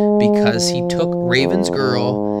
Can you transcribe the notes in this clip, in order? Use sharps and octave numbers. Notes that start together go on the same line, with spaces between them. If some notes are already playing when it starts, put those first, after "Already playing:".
Already playing: G#3
F3
F2
G#2